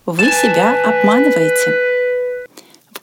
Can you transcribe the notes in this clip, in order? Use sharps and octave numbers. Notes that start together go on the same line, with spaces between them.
B4 G#5 A5 E7